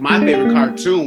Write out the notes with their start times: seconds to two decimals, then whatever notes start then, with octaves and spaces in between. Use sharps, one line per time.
0.10 G#3
0.22 D4
0.33 G4
0.45 A#3